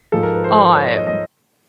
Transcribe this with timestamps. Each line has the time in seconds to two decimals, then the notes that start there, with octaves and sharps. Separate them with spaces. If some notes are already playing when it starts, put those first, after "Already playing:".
0.12 G#2 F3 G#3 A4
0.23 A#4
0.33 B4
0.44 C5
0.75 C#5
0.97 D#5
1.07 D#5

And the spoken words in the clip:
Um,